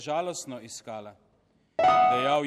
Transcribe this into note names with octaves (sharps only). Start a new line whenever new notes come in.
E5 F#5 D#6